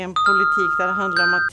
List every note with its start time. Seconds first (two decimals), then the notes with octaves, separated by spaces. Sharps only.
0.16 D#6
0.26 F6
1.17 G6